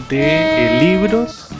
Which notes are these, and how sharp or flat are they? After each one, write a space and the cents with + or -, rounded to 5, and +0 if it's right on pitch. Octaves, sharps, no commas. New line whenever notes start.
D#4 +30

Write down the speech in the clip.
de eh, libros